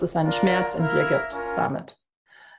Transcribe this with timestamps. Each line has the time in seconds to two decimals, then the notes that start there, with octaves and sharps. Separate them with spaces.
0.23 D4 F4 A#4
0.77 A#3 E4 A#4 E5
1.31 C#4 F4 A#4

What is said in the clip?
es einen Schmerz in dir gibt damit.